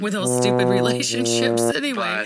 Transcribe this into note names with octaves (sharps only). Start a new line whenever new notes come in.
B2
A#2